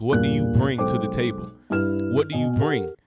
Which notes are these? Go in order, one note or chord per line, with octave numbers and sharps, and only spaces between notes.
E2 G2 A#2 A#3 F#6
B1 G#3 A4 C5 G5 D6
G2 E4 B4 F6 E7
B2 D#5 G#5
G4 A4 A#4 F#5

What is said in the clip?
What do you bring to the table? What do you bring?